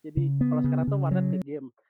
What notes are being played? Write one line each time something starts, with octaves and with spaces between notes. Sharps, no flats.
C#3
B3
C#3
C#3
F#3